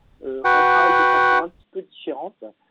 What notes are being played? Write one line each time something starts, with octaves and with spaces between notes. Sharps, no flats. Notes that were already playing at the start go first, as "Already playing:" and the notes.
F#4 B4 F#5 G5